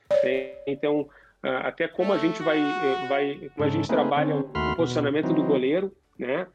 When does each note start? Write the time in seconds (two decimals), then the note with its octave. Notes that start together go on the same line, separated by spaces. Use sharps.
0.11 C#5 D5
2.00 A3
2.40 F#4
3.60 G#2 C#3 A4
3.89 A3 A#3 C4 D#4 G#4 B4
4.16 D3 C4 C#4
4.55 D#2 A3 F#4 B5 C6 F6
4.79 B2
5.23 E3 F#3 C4 D#4